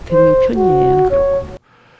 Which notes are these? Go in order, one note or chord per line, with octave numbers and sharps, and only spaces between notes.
C5
F#4
C#5